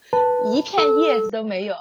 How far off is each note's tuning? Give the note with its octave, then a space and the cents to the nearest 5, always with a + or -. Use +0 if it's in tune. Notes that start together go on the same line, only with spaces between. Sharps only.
B4 +0 A5 +10
A4 +0 E6 -20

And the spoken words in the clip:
一片叶子都没有，